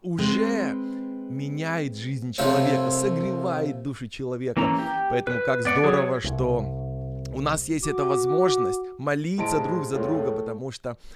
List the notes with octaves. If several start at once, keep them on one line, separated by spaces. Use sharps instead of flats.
G#3 C4 B4
C2 F3 A3 F4 C#5
E3 A#3 C#4 A#5
G4
B4
B3 D5 F#5
F#3 G#4
C#5
C2
F#4 D6
A2 F3 G3 G#3 A5 D7
E2 A2 G#3 A3 F4
A3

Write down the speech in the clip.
Уже меняет жизнь человека, согревает душу человека. Поэтому как здорово, что у нас есть эта возможность молиться друг за друга, потому что